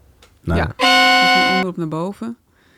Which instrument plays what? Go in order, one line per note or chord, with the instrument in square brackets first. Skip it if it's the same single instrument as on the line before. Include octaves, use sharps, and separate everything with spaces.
[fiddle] C4 F#5